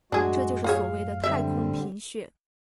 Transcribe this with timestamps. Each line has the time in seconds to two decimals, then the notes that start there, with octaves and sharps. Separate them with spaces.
0.12 F#2 A2 G#3 D4 F#4 G#4
0.64 F4 G#4 C#5 F5
1.24 D3 G3 C4 E5